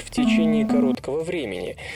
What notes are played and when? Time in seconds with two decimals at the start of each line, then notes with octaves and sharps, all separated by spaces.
0.18 B3
0.25 A3
0.69 B3